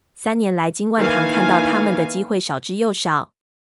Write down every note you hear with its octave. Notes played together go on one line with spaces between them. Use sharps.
D#3 E3 A#3 F5 G#5